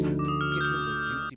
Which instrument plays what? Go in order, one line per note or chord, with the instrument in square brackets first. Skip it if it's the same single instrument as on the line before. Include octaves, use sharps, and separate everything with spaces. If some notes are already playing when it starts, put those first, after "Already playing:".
Already playing: [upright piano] D2 D3 F3 A3 D#4
[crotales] D6
D#6
F6
F6
G6
F6